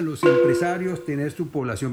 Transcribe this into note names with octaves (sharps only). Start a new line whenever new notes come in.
F4 B4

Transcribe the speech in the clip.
los empresarios tener su población